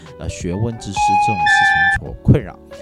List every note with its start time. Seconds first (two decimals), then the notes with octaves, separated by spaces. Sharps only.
0.97 G#5
1.46 G5 A6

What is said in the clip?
呃学问知识这种事情所困扰。